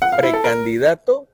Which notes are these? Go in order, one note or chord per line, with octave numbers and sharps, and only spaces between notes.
F#5
F5
E4
A4
A#4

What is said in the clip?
precandidato.